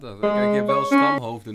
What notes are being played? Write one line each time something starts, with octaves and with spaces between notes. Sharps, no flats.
G#3
C#5
C#4